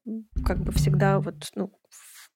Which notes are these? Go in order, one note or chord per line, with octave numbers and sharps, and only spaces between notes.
C4
D4
D#3
A3
D3